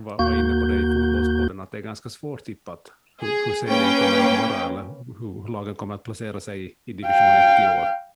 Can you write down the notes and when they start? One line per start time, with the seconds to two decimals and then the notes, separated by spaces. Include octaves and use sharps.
0.19 D#2 A#3 F#4 G6
3.22 G#4
3.68 A#3 C#4 B4 G5
7.07 F5 G5